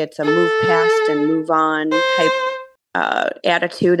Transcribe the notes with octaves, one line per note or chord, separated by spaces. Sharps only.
A4
C5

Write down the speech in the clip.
It's a move past and move on type uh, attitude.